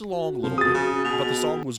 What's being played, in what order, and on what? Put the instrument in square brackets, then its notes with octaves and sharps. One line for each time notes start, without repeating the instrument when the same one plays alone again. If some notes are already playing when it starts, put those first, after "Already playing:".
[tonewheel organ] F#4
[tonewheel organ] C3 B3 C4 [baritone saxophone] F3
[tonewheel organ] F#4 G#4 [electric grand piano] D#6 A6
[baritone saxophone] C#3
B2